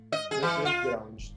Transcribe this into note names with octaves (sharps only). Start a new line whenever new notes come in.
D#5
G#4
E3
F4